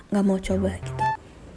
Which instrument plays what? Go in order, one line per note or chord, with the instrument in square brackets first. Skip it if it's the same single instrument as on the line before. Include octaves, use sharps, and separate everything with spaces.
[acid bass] F2
C3
[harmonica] A5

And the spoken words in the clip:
nggak mau coba gitu.